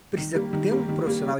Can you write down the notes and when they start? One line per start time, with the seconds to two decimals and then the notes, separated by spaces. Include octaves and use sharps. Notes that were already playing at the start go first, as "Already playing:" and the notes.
0.17 D#3
0.35 G3 A#3
0.53 D#3
0.71 G3 A#3
0.89 D#3
1.07 G3 A#3